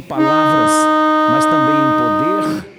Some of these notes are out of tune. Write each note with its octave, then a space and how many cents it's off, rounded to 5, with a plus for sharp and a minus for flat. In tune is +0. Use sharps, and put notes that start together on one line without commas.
D#4 -10